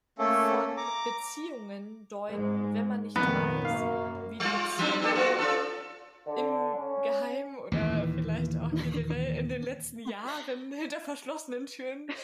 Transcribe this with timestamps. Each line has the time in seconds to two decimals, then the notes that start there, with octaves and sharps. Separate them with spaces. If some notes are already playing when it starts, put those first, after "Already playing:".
0.19 A3 A#3 C#4 A4
0.77 A#5 D6
2.28 G#2 G#3
3.16 F1 A#2 D#3 B3
3.65 F#2 A#3 F5
4.40 G3 F4
4.79 F#3 G3 D4
5.01 D4 G4 A4
5.15 B3 F4 F#4
5.38 C#4 F4 A4
6.27 D3
6.76 C#4
7.72 D#2 A#2 E3